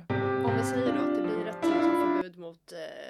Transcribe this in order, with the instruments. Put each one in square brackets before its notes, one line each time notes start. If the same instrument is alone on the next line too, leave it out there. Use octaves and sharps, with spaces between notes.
[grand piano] C3 [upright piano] G4
[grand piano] C3
[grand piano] D4 [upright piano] F4
[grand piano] F3
[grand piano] D4 [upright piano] E4
[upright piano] F4
E4
[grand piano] D4